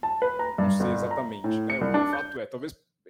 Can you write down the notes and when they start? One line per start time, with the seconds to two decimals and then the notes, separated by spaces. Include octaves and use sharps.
0.03 A5
0.22 B4
0.39 A#5
0.58 G2
0.80 G1
1.11 A#5
1.44 A2
1.70 C#7
1.81 C2
1.94 D4
2.13 G6